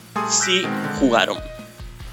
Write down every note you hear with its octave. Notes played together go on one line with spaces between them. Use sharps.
G3 A3 G#4 G#5 C6 D#6
E6 F#6 G6 A#6 B6 D7
B2 D#3 G#3 C4
D3 G#3
D#5